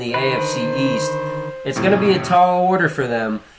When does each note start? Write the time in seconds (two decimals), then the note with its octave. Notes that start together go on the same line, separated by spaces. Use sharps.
0.14 D3 D#3 B4 C5
1.76 F2 A2 C3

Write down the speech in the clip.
the AFC East, it's going to be a tall order for them.